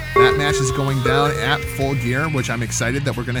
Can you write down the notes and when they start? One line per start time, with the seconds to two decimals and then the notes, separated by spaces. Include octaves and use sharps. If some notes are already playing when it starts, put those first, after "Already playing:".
0.16 G4
1.05 A#4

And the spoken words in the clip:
That match is going down at Full Gear, which I'm excited that we're going to